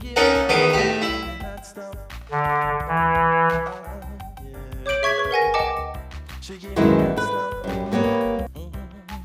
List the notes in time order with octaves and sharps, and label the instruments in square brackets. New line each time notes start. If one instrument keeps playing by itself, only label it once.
[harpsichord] C#4 D#4 A4 A#4 F#5
E2 D#3 B3 D6 D#6
A2 G4
E4
[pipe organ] D3
E3
[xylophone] C#5 D6 G6 D7 F#7
G#4 E5 C#6 G#6 B6
B4 C#6
A#4 F#5 G#5 A#6
D#5 F#5 G5 A5 D6
[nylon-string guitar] F#2 D#3 E3 G#3 B3 E4
B4
F#2 G3
G3 A#3 B3 C#5